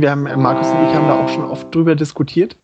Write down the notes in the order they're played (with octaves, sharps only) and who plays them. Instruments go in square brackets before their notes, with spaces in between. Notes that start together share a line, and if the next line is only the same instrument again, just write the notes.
[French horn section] G2 C3 E4